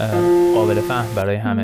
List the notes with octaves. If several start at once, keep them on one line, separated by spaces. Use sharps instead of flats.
F3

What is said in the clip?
قابل فهم برای همه.